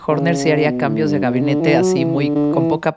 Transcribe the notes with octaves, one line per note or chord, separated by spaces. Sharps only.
C#3
B2
A2
G2
B2
D3
E3
F#3
E3
D3
D3
E3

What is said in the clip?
Horner sí haría cambios de gabinete así muy con poca